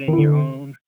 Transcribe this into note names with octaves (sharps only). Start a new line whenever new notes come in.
D#3
E4
D3